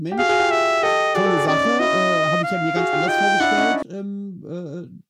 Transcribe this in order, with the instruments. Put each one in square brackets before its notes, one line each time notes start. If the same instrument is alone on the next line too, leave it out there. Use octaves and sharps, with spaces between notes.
[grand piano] G4
[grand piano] F#4 G#4 [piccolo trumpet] F5
[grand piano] F#4 G#4
F4 G4
[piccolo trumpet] E5
[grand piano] G4 A4 [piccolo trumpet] D#5
[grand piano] F#4 G#4 [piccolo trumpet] D5
[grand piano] G4 A4
F#4 G#4
[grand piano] C#4 D#4 [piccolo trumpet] D5
[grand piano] C#4 D#4
[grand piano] E4 F#4 [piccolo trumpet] D#5
[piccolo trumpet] F5
[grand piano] F#4 G#4
F4 G4
[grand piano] D#4 F4 [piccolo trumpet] G5
[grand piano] D4 E4 [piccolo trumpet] F#5
[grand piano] C#4 D#4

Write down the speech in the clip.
Mensch, tolle Sache, äh, habe ich ja mir ganz anders vorgestellt, ähm, äh,